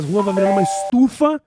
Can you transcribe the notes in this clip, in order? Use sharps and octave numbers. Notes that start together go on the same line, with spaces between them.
B5
A5
D5
G5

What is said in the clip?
rua vai virando uma estufa.